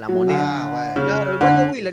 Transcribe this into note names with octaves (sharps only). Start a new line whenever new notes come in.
F#3
D3
C#3
D3